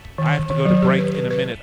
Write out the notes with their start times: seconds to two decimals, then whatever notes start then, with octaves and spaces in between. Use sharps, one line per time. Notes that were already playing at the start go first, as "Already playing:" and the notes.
0.18 D#3
0.34 D#3
0.50 D#3
0.65 F#3
0.82 G4
0.98 B4
1.14 B4
1.30 B4